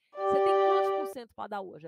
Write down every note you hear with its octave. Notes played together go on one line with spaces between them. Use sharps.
G4 D5